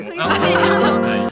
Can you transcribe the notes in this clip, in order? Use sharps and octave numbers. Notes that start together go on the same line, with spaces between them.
G2
F3
G3
A#3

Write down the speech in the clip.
あすいません。はい。